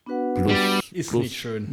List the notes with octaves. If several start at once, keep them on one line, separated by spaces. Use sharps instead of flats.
B3 D4 F#4 B4 F#5
G3